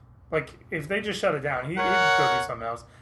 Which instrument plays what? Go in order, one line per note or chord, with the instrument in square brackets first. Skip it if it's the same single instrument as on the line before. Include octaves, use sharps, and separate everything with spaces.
[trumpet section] A#4 C#5 F#5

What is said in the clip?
Like if they just shut it down, he, he'd go do something else.